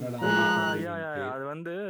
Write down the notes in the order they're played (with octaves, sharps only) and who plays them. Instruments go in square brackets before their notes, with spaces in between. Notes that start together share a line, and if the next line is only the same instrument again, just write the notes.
[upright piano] F3 G#3 G#4 [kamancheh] A#5 F#6